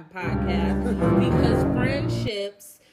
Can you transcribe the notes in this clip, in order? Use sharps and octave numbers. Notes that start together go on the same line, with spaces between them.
C#2 G2 G3
F#2 A#2 E3 F3 G3
F#1 D#2 A#2 D#3 F#3
A#1